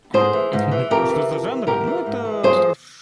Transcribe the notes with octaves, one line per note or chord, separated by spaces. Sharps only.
G#2 G#4 C5
E3
G#2
E3
F2 G4 A#4
E3
F2
E3
G#2 G4 A#4
E3
G#2
E3
G2 G#4 C5